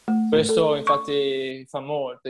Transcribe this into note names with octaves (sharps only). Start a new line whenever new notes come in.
A3
A4
C#6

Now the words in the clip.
Questo infatti fa molto.